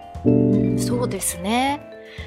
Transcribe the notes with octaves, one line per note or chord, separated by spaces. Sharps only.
B2 G3 D4 A4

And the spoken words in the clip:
うん、そうですね